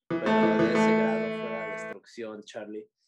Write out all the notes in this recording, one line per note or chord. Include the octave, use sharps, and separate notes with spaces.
E3
A3
E3
E3
A3